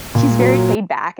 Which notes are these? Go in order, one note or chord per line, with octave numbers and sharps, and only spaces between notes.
A#2
F#3